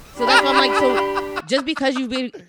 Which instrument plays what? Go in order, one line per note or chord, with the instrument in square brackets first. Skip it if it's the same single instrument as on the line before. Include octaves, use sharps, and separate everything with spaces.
[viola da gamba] D4 G4 [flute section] B5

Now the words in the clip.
So that's why I'm like, so just because you've been